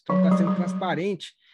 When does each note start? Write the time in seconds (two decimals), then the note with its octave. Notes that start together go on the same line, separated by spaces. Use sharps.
0.10 F#3
0.31 G3
0.47 G3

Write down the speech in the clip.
Então está sendo transparente